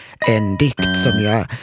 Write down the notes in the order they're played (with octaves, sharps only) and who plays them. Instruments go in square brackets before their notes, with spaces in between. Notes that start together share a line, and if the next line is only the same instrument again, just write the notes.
[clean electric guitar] D#5 B5
[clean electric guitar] F#2 [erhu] G6